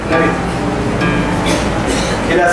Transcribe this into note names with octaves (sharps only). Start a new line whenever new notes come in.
C3 F3
G#3 D4 G#4
D3 F3